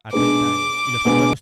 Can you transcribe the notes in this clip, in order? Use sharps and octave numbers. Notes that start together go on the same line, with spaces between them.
B2 G#3 D4 G#4 B4 D6
B2 G#3 D4 G#4 B4